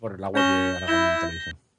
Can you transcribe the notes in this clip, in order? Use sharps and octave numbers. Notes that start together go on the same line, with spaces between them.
C#4 G6 A#6 E7 G7
E4 G6 A#6 E7 G7